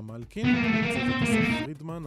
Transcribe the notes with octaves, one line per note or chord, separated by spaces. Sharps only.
B3
A#3
A3
A3
A#3
C4
C4
A#3
A3
A#3
D#4